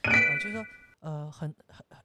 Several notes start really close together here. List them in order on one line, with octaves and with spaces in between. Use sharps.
D#7 F#6 D7 B6